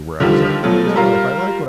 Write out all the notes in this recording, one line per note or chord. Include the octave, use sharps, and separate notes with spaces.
D3 D#3 F3 G3
B2 F3 F#3 A3
G3 F4 A#4